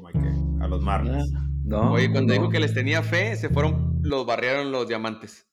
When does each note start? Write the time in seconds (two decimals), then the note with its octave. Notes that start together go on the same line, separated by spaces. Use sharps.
0.14 C#2 C#3 E3
1.82 A2 E3 A3 C#4
3.50 E2 C3 E3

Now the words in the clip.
Mike, a los Marlins. No, Oye, cuando dijo que les tenía fe, se fueron, los barrieron los diamantes.